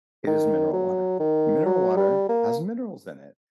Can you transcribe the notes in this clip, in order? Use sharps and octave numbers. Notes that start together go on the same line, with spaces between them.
D#3
F#3
D#3
F#3
G3
A#3